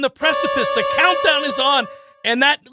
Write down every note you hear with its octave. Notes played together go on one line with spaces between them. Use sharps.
C#5 D5